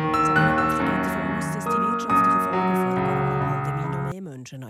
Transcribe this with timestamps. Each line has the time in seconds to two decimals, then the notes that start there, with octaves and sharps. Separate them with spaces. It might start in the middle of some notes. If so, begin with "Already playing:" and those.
Already playing: D#2 D#3
0.14 E6
0.36 D#2 F#6
0.58 E6
0.80 F#2
1.22 F#2
1.66 A#3 D#6
2.10 F#2 D#6
2.53 F#3
2.96 C#2
3.40 C#2
3.84 C#2